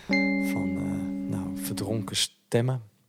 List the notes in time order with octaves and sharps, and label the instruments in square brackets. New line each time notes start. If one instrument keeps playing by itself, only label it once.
[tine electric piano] G3 C#4 C7